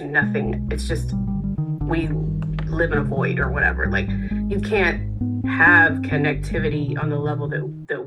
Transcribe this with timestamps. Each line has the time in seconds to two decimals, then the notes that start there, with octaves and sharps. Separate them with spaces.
0.21 B2 G#3
0.45 B1
0.68 B1
0.90 B2
1.12 G#1 G3
1.27 G3
1.35 D3
1.44 G3
1.58 D3 D#3
1.80 G#1 D3
2.03 G1 D#3
2.27 G2
2.50 G1
2.72 G1
2.94 C3 G#3
3.16 C3 F3
3.40 C2
3.62 C2
3.85 G#2 G3
4.08 G#1 G3
4.31 G#1 G#3
4.53 G#2
4.76 G#1
4.98 G#2
5.21 G#2 B3
5.44 G#2 C4
5.66 G2 D4
5.89 G2 C4
6.12 D3 C4
6.34 G1
6.51 G#3
6.57 B2 G3
6.72 D#3
6.80 B2
6.88 D3
7.02 B2 D#3
7.25 B2
7.48 D3